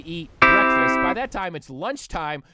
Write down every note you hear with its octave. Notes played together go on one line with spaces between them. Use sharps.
C4 E4 G4